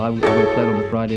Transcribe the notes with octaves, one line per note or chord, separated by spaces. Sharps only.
E4 F#4 G#4 A4 C#5